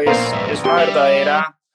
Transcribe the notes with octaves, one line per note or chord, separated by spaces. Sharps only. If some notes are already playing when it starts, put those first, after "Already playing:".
A#1 A#2 B3 A#4 C5 F5 A#5
F2 G#2 E5
G4 C6
G3 E5